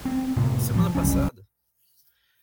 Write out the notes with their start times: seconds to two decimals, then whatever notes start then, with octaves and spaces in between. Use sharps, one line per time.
0.05 C4
0.36 A2 C3 A#3
0.73 D2 F3
0.95 F#1 C2 C#4